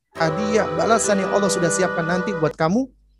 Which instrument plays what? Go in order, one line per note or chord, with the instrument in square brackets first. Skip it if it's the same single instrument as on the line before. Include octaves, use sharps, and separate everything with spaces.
[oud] F2 D#3 C#5 [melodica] C4 E4 D#5 [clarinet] G4 [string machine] B4
[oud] E3 G3 G#3 [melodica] D4 D#5